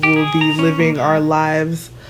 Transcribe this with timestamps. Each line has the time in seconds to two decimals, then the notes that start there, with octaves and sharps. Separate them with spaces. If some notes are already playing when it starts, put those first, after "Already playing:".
0.03 G4
0.16 G#4
0.41 A#5
0.59 C#4
0.80 A#3
0.96 G#3